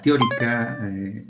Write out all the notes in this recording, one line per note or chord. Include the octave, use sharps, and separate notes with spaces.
C6
C#5
D5